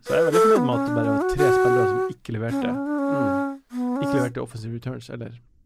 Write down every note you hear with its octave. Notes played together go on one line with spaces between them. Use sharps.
B4
A4
B3
C#4
D4
C#4
F#4
F#4
C#4
B3
C#4
D4
C#4
B3
C#4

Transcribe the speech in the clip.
Så jeg er veldig fornøyd med at det bare var tre spillere som ikke leverte Mm. Ikke leverte offensive returns, eller